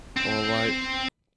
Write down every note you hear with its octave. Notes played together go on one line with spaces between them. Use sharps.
C4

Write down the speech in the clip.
ovaj,